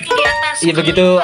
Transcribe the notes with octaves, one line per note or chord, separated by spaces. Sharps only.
B4
D5
A#5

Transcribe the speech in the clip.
tuh di atas. Iya, begitu lu